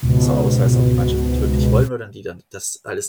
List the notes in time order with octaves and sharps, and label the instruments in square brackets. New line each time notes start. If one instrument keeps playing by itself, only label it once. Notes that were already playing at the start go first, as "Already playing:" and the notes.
[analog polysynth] C#2 G#2 B2